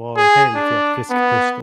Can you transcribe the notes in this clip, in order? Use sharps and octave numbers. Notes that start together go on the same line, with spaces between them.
G#4
D4
B3